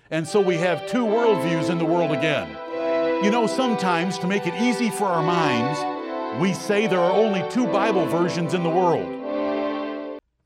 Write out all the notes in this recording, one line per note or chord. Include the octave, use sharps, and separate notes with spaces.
G4 D5 G5
C4 E4 A4
C4 E4 B4 E5 G5
C4 E4 B4 E5
G4 B4 F#5
G4 B4 F#5 A5
D4 F#4 B4 F#5 A5
C4 E4 A4 C5 F#5
F#4 A4 D5 G5
A3 C4 E4 B4 D5
C4 G4 B4
A3 D4 G4 C5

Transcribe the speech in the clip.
And so we have two worldviews in the world again. Right. You know, sometimes to make it easy for our minds, we say there are only two Bible versions in the world